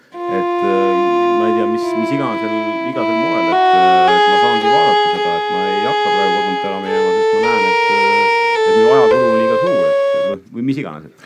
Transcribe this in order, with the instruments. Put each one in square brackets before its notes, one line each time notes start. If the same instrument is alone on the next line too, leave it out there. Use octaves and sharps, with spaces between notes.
[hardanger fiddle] F4
E4
E4
F#4
G#4
G#4
G#4
A4
A#4
A4
C5
C#5